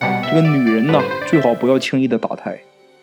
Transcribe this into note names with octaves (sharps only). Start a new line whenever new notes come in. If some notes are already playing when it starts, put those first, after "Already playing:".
C2 B2 G3 F#5
E5
D5
D5
A1 G2 D3 B4
C5
C5
D5
E5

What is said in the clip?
这个女人呢，最好不要轻易的打胎，